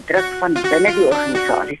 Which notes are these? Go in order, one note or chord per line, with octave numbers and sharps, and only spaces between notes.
F#4
F4
F#4
F4
D4
F#4